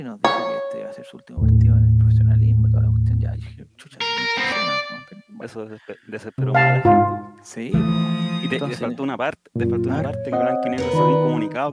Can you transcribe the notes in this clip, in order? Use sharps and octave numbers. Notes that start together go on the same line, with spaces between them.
C#5
D#2 A2
A#4
A#4
B3 C4
D5
C3
F5 A5
G#2 F4
E3 F3 A3 D#6
F#2 A#2 F4
C#5
C4 D#5 F#5
B3 A#4 B4
D#3 F4 D5 B5
D#4